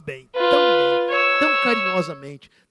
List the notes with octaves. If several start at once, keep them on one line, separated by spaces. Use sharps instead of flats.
F4 B4
C#5 E6